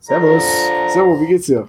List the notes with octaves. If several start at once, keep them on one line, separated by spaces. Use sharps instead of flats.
D3 F3 A#5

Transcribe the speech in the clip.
Servus. Sebo, wie geht's dir?